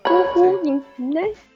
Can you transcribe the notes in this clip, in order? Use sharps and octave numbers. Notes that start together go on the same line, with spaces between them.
C#5 B5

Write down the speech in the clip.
Uhul, né?